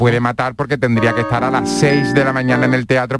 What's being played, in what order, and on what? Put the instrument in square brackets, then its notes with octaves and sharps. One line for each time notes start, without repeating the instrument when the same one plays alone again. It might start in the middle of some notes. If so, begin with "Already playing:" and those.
[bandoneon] D#4 C#5
[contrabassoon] A#1 [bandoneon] G3
[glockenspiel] A6
[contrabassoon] B1 [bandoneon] D3 D4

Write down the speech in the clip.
puede matar porque tendría que estar a las 6 de la mañana en el teatro